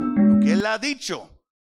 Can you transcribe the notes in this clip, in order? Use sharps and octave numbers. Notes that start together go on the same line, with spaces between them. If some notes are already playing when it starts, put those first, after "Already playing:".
Already playing: B3 D4 E6
G#3